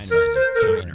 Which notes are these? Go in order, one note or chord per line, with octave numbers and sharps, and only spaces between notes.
A#4
C5
A#4
A4